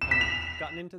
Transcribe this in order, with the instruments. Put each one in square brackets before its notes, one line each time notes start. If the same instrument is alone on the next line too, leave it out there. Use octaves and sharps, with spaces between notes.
[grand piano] E7
B6
F7